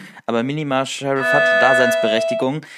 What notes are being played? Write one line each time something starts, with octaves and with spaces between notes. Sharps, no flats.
B3 E5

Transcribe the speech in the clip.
Aber Minima Sheriff hat Daseinsberechtigung.